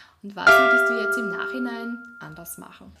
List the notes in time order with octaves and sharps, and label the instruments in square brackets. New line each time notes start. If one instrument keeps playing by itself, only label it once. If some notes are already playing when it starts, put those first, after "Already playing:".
[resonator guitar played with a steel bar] G4 E5 F5 [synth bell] F6